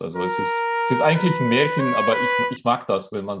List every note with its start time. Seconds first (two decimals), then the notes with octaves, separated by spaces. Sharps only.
0.16 A#4
1.15 B4
1.80 C#5
2.12 B4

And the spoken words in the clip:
Also es ist, es ist eigentlich ein Märchen, aber ich, ich mag das, wenn man